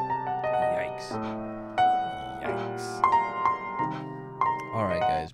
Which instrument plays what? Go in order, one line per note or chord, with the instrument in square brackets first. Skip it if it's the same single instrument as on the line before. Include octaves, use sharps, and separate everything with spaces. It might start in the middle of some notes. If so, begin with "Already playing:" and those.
Already playing: [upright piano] C3 G3 A5
A#5
F#5
D#5
F#5
D#5
A2 A3
F#5
A#2 G3
C6
A#5
C6
C3 D#3 G3 A#5
C6
A#5
D#5
F#5